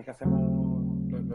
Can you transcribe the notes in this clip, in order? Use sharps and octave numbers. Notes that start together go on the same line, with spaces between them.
D#2 C#3 F#3 A3 C4